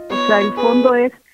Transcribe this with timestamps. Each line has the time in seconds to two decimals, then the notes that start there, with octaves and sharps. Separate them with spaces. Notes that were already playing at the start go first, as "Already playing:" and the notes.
Already playing: F4 D#5
0.10 B3 C#5
0.57 G#4 B4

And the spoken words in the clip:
O sea el fondo es